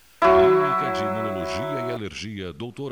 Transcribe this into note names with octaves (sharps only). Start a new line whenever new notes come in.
F#3 E4